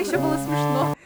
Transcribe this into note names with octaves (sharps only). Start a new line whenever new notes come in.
C#3
D3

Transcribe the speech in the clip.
еще было смешно.